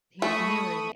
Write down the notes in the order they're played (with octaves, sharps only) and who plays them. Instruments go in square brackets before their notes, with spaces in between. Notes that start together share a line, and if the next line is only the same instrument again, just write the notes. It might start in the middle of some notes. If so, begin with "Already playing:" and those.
[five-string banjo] A3 [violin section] B5 C#6 D#6